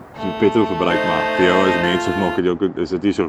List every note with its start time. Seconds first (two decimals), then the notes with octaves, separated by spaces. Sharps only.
0.17 A3
0.90 D#4 C5
1.83 F4